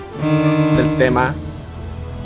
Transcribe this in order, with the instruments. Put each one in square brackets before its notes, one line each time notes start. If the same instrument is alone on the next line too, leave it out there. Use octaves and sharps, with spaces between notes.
[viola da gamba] D3 D#3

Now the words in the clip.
del tema.